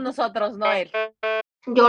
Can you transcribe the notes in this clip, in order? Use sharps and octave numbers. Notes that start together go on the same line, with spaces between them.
G3
A3
A3